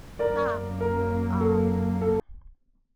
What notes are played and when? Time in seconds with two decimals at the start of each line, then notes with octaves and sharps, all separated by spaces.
0.19 F#2 F#3 A#3 A#4 D5
0.80 A#4
1.41 A4
2.01 A4